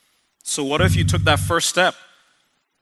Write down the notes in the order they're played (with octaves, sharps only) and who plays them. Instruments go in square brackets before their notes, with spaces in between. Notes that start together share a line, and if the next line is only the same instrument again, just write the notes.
[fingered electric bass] G1 E2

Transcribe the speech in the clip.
So, what if you took that first step?